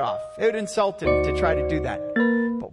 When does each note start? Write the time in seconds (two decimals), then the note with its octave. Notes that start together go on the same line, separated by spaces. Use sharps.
0.07 D#5
1.05 D2 D#4 F#4 C5 D5 C#7
2.16 A#3 A#4 B4 A6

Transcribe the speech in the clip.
off. It would insult him to try to do that. But